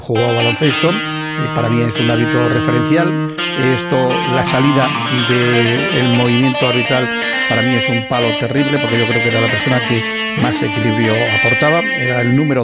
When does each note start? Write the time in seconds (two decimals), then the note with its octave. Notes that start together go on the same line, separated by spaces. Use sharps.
0.15 C4
0.28 C4
0.40 D4
0.63 D3
0.70 D#3
0.88 D#3
1.96 D#3
3.39 F3
4.10 F3
4.46 C3
4.81 D3
4.95 A#2
5.06 D3
5.18 F3
5.30 G3
5.42 D#3
5.53 A#3
5.66 A3
5.78 G3
5.90 F3
6.02 C4
6.14 D4
6.26 D4
6.43 D4
6.55 D4
6.61 D#4
6.74 D4
6.85 A#3
7.21 D4
7.33 C4
8.14 D#4
8.22 D4
8.58 D4
8.77 D4
8.90 C4
8.94 D4
9.12 A#3
9.30 C4
9.48 D#4
9.60 D4
9.71 A#3
9.84 A3
10.44 D#4
10.56 D4
11.04 D#4
11.15 D4
11.27 C4